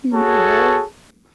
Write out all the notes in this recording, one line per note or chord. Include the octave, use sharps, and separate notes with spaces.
F#4 G#4 A4 C#5 A5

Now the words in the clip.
be made whole?